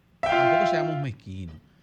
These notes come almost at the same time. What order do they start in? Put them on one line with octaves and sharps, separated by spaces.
E5 G5 F5 F4